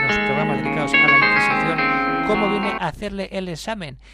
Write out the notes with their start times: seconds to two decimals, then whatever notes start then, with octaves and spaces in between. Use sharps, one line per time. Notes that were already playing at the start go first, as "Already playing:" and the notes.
Already playing: D#2 A4
0.09 G#3
0.37 D#2
0.66 C#3
0.93 D#2 C#5
1.08 C#5
1.22 G#3 C5
1.36 C#4
1.50 D#2 C4
1.78 C#3 C4
2.07 E2
2.35 F#3
2.63 A3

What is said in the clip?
los programas dedicados a la Inquisición cómo viene a hacerle el examen.